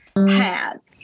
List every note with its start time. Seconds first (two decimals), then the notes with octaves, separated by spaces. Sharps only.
0.16 G3